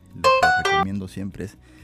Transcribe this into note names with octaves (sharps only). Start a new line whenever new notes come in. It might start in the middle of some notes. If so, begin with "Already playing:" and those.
C5
F#5
G4